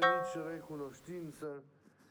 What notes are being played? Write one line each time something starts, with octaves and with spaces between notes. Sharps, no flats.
C5 F#5 C#6 E6 G6 A#6